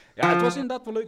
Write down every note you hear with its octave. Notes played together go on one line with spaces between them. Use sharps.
F3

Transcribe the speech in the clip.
Ja, het was inderdaad wel leuk.